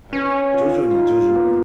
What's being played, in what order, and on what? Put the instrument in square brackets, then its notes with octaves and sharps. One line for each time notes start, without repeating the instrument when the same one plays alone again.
[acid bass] C#4 [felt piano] B4
[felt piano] F4
F4
D#4
A#3
B3